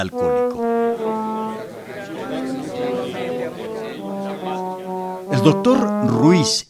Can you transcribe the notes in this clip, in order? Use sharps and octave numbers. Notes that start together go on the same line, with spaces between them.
B3
A#3
A3
C4
B3
B3
A3
G3
F#3
F#3
G3
G#3
A3